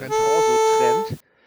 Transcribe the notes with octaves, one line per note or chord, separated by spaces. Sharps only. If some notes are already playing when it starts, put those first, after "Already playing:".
A4